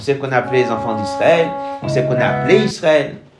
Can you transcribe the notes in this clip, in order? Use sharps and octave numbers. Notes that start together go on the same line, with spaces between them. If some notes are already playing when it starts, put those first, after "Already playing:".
C#4
C#2 E4 D#5
B3 E5